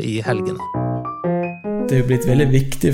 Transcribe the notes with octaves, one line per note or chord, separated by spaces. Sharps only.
F#3
B5
B1
D6
F3
D#7
G#3
B3
A#4
A#2